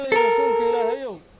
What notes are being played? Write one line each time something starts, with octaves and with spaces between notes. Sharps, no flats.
A4 A#4